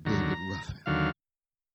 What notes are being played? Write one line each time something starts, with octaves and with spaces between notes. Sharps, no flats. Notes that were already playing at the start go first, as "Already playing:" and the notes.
D#2 D3 F#3 A#5
D#2 D3 F#3 F5